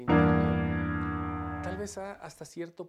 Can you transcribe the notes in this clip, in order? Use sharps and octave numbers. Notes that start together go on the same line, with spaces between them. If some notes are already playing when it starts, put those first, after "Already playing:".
E2 G2 A#3 D4